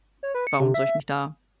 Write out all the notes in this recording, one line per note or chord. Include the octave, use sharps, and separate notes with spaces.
C#5
B4
C#7
C3
E5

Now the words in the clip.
warum soll ich mich da